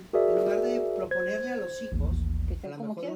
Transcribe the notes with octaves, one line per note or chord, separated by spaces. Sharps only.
F#4 G#4 A#4 D5 E5
C5 G#6
A1 D#2